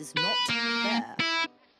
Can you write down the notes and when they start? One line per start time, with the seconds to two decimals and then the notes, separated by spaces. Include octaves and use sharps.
0.17 B4
0.49 A#3
1.20 E4